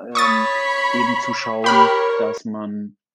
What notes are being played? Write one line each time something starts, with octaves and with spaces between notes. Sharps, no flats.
C#5 B5 C#6 D#6 A6
G4 A#4 C#5 B5 F6